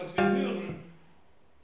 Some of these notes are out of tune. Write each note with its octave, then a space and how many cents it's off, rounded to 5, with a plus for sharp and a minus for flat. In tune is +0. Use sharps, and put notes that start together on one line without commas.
G3 +20 F4 +45 F5 +0